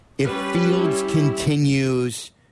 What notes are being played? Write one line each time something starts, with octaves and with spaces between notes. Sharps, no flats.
G3 C#4 B4
E4